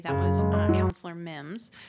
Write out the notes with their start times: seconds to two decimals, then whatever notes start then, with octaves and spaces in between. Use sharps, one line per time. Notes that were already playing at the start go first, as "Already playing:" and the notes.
0.08 F#2 C#3
0.23 C#3
0.39 G#3
0.53 G#3
0.69 F#3